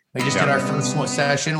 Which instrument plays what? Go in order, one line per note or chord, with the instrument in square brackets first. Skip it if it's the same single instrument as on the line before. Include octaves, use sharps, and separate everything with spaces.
[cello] C3 C#4 [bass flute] G3 [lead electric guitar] B3 [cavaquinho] E4 D#5